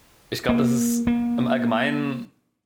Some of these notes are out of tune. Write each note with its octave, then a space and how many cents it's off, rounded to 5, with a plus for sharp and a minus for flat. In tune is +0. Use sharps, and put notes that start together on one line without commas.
A#3 +20
A#3 +35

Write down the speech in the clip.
Ich glaube, das ist im Allgemeinen